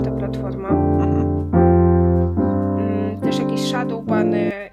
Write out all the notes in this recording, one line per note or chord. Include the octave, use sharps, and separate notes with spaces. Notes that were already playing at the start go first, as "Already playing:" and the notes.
Already playing: C2 C3 A3 C4
F2 D3 A3 D4 G4
F2 F3 C4 G4
G2 G3 C4
D3 G3 C4
A2 F3 A3 D4 F4